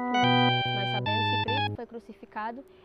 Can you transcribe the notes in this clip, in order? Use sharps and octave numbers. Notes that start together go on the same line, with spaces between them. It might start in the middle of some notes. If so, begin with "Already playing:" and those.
Already playing: B3
F#5
B2 G5
B2
G#2 A5
G#2 A5
G#5